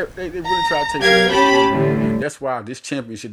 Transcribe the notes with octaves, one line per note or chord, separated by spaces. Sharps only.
A#5
F#3 G4 A#4 F5 G#6
C#4 G4 G5 A5 B5
A2 D3 E3 G3